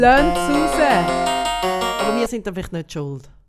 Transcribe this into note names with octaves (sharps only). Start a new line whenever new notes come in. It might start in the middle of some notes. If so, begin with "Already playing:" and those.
F3 F5
F3
C#3
C3 F5
F3
C3
D#4
D#4
F#3
A#3 D#5
C#3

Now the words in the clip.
Lasst es raus. Aber wir sind dann vielleicht nicht schuld.